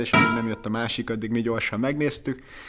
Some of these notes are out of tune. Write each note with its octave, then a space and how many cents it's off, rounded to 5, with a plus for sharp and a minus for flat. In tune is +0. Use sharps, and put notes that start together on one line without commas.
E4 +0 A#4 +0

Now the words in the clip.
és amíg nem jött a másik, addig mi gyorsan megnéztük,